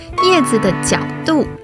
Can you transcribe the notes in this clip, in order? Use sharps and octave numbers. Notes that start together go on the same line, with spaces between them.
D3 B3 E5 C#6